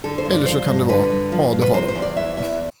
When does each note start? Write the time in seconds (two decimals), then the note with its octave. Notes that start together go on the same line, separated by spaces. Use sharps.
0.04 D3 A4
0.18 C5
0.25 G2
0.33 D5
0.46 F3 C5
0.68 G2
0.89 D3 B4
1.10 G2
1.32 F3
1.53 G2
1.62 B4
1.73 C3 C5
1.88 C5
1.95 E2
2.02 D5
2.17 E3 E5
2.37 E2 E5